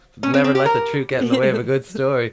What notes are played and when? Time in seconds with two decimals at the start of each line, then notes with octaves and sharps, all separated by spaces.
0.23 C#4
0.34 C4
0.44 C4
0.55 G4
0.66 A#4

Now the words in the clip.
never let the truth get in the way of a good story.